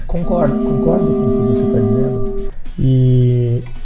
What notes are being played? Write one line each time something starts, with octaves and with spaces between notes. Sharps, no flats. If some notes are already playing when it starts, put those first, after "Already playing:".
G#3 A3 B3 G4